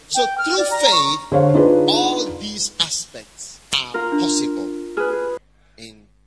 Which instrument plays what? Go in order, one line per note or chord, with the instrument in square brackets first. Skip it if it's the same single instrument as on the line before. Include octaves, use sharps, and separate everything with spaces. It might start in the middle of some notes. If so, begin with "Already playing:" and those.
[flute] G5
F6
D5
A#5
C#6
[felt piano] D3 C5 C#5 F5
D4 D#4 F4 G#4 B4
[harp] F4 A#4
[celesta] D4
[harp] G#4 B4 [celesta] F6
[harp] G#4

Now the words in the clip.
So through faith, all these aspects are possible in